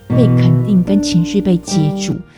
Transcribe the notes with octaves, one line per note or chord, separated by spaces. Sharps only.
B2 E3
D4
G3 G5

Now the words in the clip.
被肯定跟情绪被接住，